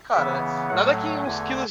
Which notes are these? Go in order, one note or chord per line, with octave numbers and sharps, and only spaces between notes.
C#3 E3 B3 E5
A2 F#3 A3 F#5
E2 D3 A3 G#5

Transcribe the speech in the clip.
cara. Nada que uns quilos